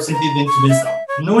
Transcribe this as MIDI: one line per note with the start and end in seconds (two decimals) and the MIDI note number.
0.12 0.42 82
0.46 0.65 85
0.69 0.82 76
0.85 1.06 76
1.08 1.16 73